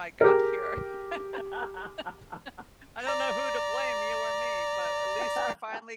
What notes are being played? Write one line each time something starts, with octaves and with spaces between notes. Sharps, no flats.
G4 G#4 A#4
D5 A#5